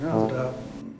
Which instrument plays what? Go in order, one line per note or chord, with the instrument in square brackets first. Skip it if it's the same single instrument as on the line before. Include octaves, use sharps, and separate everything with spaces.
[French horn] A2